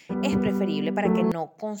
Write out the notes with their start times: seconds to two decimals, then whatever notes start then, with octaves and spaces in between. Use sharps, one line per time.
0.09 G3 B3
0.33 G3 B3
1.05 F#3 A3